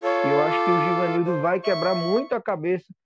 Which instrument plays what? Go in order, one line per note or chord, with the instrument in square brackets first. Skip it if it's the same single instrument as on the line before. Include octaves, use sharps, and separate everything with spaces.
[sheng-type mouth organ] F4 A4 [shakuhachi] C#5
[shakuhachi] D6
C5
[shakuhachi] E5 [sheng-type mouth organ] C#6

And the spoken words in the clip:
E eu acho que o Givanildo vai quebrar muito a cabeça,